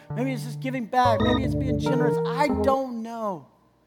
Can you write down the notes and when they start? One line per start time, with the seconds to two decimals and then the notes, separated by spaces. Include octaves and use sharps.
0.10 D3
1.05 G#2 C#5
1.20 C#2 G2 A#2 A3 B3 D#4 A#6
1.44 D3
1.86 E3 A#4
2.49 E2 G#3 C4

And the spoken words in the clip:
Maybe it's just giving back. Maybe it's being generous. I don't know.